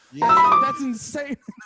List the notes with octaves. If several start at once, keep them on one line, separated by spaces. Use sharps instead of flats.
A#5
E6
B5
D#6
D6